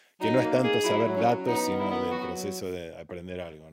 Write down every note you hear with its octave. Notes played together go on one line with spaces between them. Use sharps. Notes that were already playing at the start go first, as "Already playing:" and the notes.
F#3 D#4
A#3
G#4
F#3 E4
F#3
C#4
F#3
B3 D#4
D#3
E4
B3
F#3 F#4
F#3